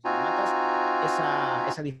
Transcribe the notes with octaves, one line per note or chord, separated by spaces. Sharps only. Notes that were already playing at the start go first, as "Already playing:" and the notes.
C4 D#4 F4 F#4 G#5 A#5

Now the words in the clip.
Si le matas esa,